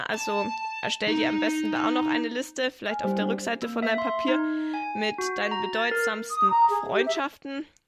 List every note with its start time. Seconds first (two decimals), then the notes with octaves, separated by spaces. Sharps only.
0.14 A5
1.08 D#4
2.87 G#5 F6
3.04 G3 E4 G4 C5
3.19 D4
3.62 A#3
3.82 E5
3.98 C6
4.28 D#4
4.74 G#5
5.18 F#4
5.51 A#5
5.73 A6
5.91 A#4
6.31 D#6
6.50 A#5
6.70 G#4
6.91 G4
7.06 E5